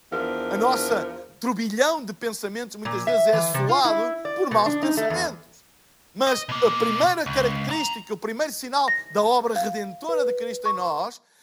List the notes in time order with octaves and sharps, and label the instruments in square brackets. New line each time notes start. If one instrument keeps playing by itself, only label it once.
[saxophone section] E2 F3 D4 A#4
[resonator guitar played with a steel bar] A#2
E5
E3
C3
F4
E4
D5
B2
D4
D#4
A3
E2
[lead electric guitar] D#5
B2 A#3
C#2
E2 A#5
[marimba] A#6
F5
B4
C#6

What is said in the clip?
A nossa turbilhão de pensamentos muitas vezes é assolado por maus pensamentos. Mas a primeira característica, o primeiro sinal da obra redentora de Cristo em nós